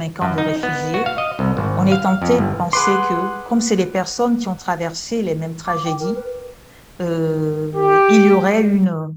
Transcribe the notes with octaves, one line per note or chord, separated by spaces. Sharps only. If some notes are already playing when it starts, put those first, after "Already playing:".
F#2
D#4
B3
F#4
F5
D#5
C2
G#1
F5
F2
G1
G#4 B4 F#5 C6 D6
D6
G5
A#4
B4
G4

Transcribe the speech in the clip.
un camp de réfugiés, on est tenté de penser que, comme c'est des personnes qui ont traversé les mêmes tragédies, euh, il y aurait une